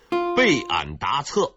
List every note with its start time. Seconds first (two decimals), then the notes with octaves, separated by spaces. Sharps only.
0.12 F4